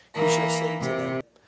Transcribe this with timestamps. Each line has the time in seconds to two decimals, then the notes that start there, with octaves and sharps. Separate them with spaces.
0.13 E3 A#3
0.79 C3